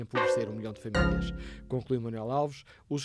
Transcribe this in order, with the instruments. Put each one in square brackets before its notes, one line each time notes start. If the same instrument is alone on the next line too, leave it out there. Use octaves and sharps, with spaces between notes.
[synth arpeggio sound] D4 F#4 B4 C5
G#1 C#2 F3 B3 F6 A#6